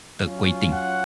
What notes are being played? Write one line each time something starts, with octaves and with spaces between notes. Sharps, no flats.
F#3 C#4 F4
F#5